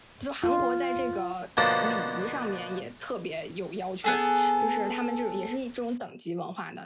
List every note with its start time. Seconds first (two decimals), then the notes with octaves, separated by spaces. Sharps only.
0.44 F4
1.57 B2 D3 F3 A#3 C5 A5
4.04 B3 G#4 A4